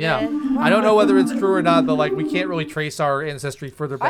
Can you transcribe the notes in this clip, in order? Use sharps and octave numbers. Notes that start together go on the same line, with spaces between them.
D4
D4
C4
A#3
D4
C4
A#3
F#4
D#4
C4
C4
G4
F#4
G4
D#4
D4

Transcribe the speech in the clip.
Yeah, Uh, I don't know whether it's true or not, but like we can't really trace our ancestry further back.